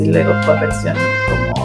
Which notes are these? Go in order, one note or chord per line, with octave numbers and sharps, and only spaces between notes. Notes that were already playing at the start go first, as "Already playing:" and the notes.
C5 F5
C5